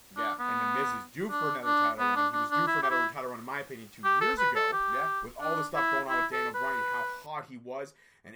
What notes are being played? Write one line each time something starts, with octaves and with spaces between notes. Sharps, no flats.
D4
B3
D4
D4
B3
D4
D4
D4
E4
G4
E4
G4
A4
B4
A4
G4
D4
E4
E4
A4
B4